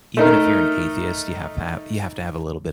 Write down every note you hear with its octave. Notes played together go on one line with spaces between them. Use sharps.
A3 D#4 A#4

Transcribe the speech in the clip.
Even if you're an atheist, you have, have you have to have a little bit